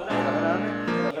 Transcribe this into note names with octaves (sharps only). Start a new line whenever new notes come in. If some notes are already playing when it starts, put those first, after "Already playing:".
A#2 G#3 D4
F3 A#3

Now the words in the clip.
הלך. אין לכם נאמן, אין לכם